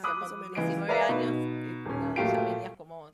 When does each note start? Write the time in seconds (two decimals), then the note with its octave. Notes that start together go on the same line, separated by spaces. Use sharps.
0.03 B5 D6 D#6 F#6
0.55 C#2 E3 D#5 D7
0.88 A#4 B4 D5 E5 F5 A#5
1.09 B2 D#4 B5
1.85 D#1 C#4
2.16 A#2 F#3 A3 G4 F5 D7